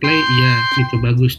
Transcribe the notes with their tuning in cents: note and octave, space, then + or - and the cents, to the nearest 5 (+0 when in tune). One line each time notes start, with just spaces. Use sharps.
G5 +0 C6 +0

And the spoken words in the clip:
play iya gitu bagus